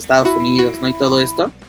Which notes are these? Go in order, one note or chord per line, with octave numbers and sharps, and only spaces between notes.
E4 F#4
F#4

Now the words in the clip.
Estados Unidos, ¿no? Y todo esto